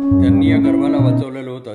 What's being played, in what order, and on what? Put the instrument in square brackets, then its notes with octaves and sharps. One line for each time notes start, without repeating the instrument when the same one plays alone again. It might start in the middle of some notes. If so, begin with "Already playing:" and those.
Already playing: [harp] C#4
[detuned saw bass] F#2
G2
A2
[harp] E4
D#4
[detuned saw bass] B2